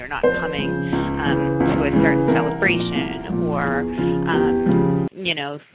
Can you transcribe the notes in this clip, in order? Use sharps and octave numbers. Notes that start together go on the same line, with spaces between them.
F2 C5
C#3 F3
C#2
C#3 E3
C#2
C#3 E3
C2 A#4
A#2 F3
C2
A#2 F3
E2 G#4
C#3 F3 F4
E2 G4
C#3 F3